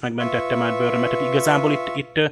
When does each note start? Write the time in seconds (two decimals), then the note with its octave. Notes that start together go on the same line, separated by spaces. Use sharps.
0.19 F4 B4 E5 C#6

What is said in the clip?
megmentette már Burnhamet. Tehát igazából itt, itt